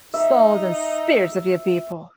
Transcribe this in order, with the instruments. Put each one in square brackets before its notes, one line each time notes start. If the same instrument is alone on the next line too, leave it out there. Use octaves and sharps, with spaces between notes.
[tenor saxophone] D#4 [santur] E5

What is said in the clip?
souls and spirits of your people,